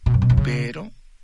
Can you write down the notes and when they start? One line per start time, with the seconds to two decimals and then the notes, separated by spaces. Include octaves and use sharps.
0.06 B2
0.14 F#2
0.22 B2
0.30 F#2
0.37 C#3